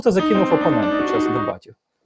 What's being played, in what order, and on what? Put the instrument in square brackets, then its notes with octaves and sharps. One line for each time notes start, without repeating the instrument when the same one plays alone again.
[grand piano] D#4
C4
D4
D#4
D4
D4
D#4
F#4
F#4
D#4
F#4
D#4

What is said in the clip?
це закинув опонент під час дебатів.